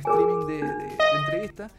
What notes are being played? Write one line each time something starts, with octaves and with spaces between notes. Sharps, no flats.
G#4 A#4 G#5
D4
D#5